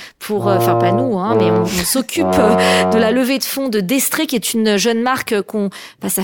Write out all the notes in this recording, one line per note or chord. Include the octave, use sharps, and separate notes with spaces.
A#2
A2
F#2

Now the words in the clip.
pour, euh, enfin pas nous, hein, mais on, on s'occupe euh, de la levée de fonds de Destré, qui est une jeune marque qu'on, enfin, ça